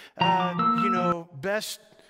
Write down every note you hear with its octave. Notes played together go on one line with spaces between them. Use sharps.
F3 A#5
D6
A#3 E6
E6
F3 E6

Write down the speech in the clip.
uh, you know, best